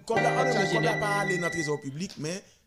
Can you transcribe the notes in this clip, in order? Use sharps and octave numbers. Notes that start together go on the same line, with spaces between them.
D#3 C4 G4 D5 F5 F#5 B6